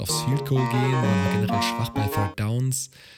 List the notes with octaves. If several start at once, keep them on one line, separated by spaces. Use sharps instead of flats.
A#2 D#3
C#3
A#2 A#3
G#3
F#3
D#3
C#3 F#3
F#3
A#2 A#3
C#3 C#4
D#3
C#4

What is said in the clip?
aufs Field Goal gehen, waren auch generell schwach bei Third Downs.